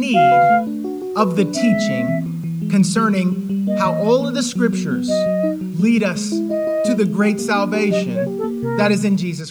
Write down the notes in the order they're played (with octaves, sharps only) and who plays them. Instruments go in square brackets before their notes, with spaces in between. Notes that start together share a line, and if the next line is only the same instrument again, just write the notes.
[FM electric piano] F#4 [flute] F5
[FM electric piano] B4
A3
D4
F#4
F#4
B4
D4
[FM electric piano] C4 [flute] E5
[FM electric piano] G#3
C4
E3
E3
E3
G#3
E3
G3
G3
G3
G3
[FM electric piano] A#3 [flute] D#5
[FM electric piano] E3
E3
A#3
B3
F#3
F#3
B3
[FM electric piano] F#3 [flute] D#5
[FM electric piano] F#3
D#4
F#3
G#3
G#3
G#3
E4
[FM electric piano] E4 [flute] D#5
[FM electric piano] E4
G#3
G#3
G4
A#3
D4
G4
[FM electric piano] F#3 [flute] D#5
[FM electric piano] A#3
[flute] C#5
[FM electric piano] G4
[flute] A4
[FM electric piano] A#3
[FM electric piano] C3 [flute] A#4
[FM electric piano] A3